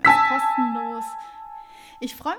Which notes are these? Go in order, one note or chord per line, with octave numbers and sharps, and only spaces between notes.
G#5 A5 E6 B6